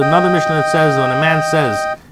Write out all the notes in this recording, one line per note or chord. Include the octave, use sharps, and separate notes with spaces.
D#5 G5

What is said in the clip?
another Mishnah that says when a man says